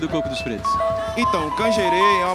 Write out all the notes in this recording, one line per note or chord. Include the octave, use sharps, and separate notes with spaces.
E5
E7
C#6
E5
C6
B5
E5
A#5
C6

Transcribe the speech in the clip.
do Coco dos Pretos? Então, o Cangerê é uma